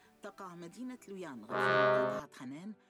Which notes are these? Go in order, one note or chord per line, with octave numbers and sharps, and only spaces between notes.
F#2 C3 G#3 D5 D#5